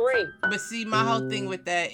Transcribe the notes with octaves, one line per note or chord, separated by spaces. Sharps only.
G6
F#6
C3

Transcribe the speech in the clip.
ring. But see, my whole thing with that